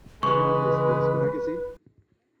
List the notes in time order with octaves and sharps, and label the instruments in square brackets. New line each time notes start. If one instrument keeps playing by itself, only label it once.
[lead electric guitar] C#2 E3 [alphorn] G#3 [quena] B4 [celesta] C#6